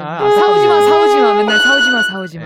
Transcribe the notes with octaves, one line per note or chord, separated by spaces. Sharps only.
G#4
F#6